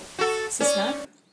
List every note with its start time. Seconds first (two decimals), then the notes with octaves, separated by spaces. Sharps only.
0.19 F#4 A4
0.60 C#4 D5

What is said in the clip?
Saesneg.